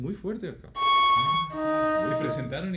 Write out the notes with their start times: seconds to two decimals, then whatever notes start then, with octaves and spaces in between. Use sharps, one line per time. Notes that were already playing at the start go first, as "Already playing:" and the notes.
0.78 C#6
1.54 D#4